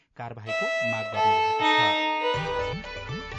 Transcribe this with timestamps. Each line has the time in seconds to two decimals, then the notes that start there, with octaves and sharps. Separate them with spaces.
0.47 E5
1.14 A4
1.61 D#4
2.20 B4